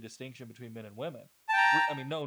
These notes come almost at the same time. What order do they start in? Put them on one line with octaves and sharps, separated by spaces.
A5 G5 A#5